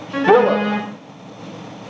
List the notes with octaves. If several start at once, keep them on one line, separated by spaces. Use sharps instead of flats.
C#4
A4
G#3
G#3